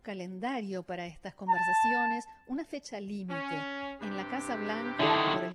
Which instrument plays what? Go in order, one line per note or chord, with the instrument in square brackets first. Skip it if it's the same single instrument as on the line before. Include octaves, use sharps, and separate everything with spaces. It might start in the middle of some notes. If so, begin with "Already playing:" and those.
[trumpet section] A5
[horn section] C#4
G2 C3 G4
[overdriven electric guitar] D3 D#3 [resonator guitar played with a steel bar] E4 A4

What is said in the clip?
calendario para estas conversaciones, una fecha límite. En la Casa Blanca, por el